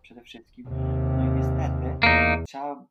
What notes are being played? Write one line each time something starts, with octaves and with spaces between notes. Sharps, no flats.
D#2 C3
E2 A#3 D#4